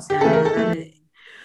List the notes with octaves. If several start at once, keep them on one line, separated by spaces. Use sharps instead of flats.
G4
C#3 E3 A3 A4
A#4
A4
A3